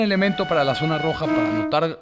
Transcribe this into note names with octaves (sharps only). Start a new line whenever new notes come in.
F#5
D#4 E4